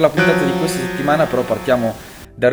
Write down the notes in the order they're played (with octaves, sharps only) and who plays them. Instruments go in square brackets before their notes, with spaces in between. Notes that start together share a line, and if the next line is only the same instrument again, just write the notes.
[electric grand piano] F3 F#3 F#6 D7